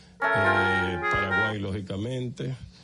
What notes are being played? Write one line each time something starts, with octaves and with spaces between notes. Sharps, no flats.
A3 C#4 A#4
F4 G5 G#5
G#4
A#4 G5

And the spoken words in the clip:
eh, Paraguay, lógicamente,